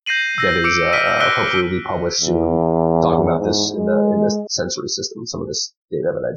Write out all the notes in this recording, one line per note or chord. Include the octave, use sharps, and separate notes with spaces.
G6 A#6 C7 D#7 F#7
E6 A#6 C7
D6 E6 C#7 D7
F6 B6 D7 D#7
E6 F#6 A#6 B6 D7 G7
E2
G#2
G#3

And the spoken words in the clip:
that is uh, uh, hopefully will be published soon, talking about this in the in the sensory system, some of this data that I